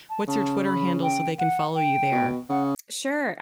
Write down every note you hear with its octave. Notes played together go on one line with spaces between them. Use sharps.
A5
C#3 A5
B5
G5
F#5
G5
B2
C#3 F#5